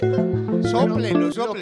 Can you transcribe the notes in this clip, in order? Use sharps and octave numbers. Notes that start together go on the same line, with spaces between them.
A2 F#4
F3 A3
A2
F3 A3
A2 F4
F3 A3
A2
F3 A3 D4